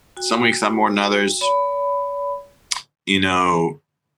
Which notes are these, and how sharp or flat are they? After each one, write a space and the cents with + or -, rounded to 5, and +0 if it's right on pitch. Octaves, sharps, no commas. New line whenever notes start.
F#4 +0 G5 +35
C#5 +45 B5 +15